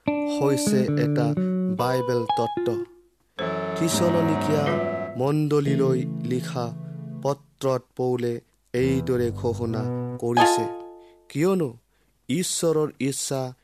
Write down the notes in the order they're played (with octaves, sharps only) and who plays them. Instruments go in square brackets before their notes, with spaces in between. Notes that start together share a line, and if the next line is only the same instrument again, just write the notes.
[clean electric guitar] D4
G#3
D3
F#3
B4
G#5
F4
[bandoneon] F#2 F#3 [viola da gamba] E3 [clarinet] A4 [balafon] C5
[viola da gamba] E2 G#2 [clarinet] D#4
[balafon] G3 F4 B4 [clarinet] E5
[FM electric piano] C#3 E3 A3
[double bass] E2
G1
B2
[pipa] F4 A4 D#5 G#5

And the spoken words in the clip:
হৈছে এটা বাইবেল তত্ত্ব। থিচলনিকীয়া মণ্ডলীলৈ লিখা পত্ৰত পৌলে এইদৰে ঘোষণা কৰিছে কিয়নো ঈশ্বৰৰ ইচ্ছা